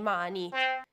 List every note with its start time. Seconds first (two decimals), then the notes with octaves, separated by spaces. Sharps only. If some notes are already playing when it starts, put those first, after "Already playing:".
0.53 C4